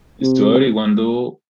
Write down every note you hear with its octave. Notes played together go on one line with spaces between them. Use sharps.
C3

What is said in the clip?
estuve averiguando